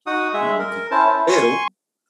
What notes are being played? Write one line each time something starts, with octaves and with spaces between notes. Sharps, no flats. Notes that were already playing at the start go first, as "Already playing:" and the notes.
D#4 F#4 F#5 D#6
G#3 G#4 E5
A#4
C#4 E4 C5 A5
E4
G#5 C6 C#6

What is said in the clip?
Ah, ok. Pero